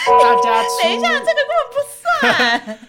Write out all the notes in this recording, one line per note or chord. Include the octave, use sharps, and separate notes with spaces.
A#4 C#5 F#5 A#5 B5